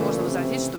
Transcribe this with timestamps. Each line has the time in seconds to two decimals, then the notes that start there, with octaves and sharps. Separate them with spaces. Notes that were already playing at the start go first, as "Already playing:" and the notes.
Already playing: A#2 C#3 E3 A3
0.28 C3